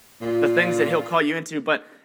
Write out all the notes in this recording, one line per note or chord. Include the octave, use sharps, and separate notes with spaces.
A#2 F4